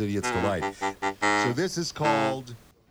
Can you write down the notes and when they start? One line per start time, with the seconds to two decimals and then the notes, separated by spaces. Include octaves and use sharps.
0.23 B2
0.32 A#2
0.41 A2
0.61 G2
0.82 G2
1.02 G2
1.22 G#2
2.04 A2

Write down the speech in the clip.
Idiot's Delight. So this is called